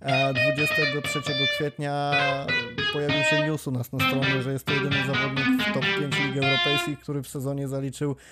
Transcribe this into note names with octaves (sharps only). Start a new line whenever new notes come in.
F5
D#5
D#5
D#5
D#5
D5
D5
D5
B4
C5
B4
G#4
D#4
C4
G3
G3
G3
G#3
B3
G#3
G3
G3
F4